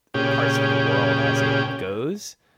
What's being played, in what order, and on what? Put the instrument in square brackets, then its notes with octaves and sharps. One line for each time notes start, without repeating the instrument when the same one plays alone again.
[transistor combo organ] A#2 C#3 C#4 G4 G#4 G5